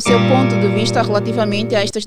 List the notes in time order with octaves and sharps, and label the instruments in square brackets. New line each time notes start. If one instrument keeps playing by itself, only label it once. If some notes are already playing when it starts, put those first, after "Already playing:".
[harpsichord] G2 A#2 D6